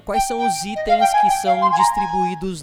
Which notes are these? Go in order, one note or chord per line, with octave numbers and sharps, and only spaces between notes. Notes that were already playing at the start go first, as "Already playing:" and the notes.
G5
G5
D#5
F5
G5
G#5
G5
F5
C6
G#5
A#5
G#5